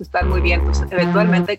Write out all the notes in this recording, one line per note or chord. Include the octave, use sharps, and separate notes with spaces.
C#2
F3